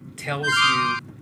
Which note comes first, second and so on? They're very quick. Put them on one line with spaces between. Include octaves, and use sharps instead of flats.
G6 C6 F6 D6 D#6